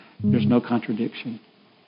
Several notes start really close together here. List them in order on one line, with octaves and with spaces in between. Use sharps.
G#2 G#3 C#3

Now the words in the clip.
There's no contradiction.